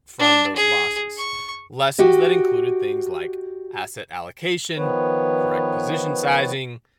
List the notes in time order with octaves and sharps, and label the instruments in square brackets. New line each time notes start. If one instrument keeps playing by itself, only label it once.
[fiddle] D4
G#4
C#6
[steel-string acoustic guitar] F#4 G4 D#5
[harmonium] D#3 F3 B3 B4 C#5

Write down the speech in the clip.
from those losses. Lessons that included things like asset allocation, correct position sizing,